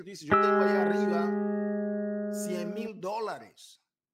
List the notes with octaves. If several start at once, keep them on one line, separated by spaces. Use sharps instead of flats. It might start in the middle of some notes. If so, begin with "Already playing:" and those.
G#3 G4 E6